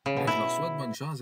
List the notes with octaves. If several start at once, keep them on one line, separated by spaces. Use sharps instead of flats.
C#3
B2
E4